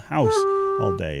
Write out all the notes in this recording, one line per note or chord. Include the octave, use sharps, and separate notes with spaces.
A4
G4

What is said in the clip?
house all day.